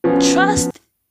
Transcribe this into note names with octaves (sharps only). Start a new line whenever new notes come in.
F3 B3 C#4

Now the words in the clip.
trust